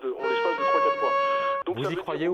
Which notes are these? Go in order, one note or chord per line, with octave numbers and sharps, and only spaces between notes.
A#4
C#5
C#5